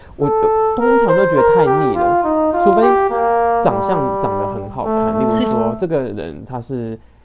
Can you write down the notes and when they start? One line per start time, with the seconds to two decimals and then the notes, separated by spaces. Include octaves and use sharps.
0.22 A4
0.80 A#4
1.08 C5
1.37 A#4
1.66 G4
1.95 F4
2.24 D#4
2.53 F4
2.82 G4
3.10 A#3
3.68 G3
4.84 A3
5.13 A3
5.42 A3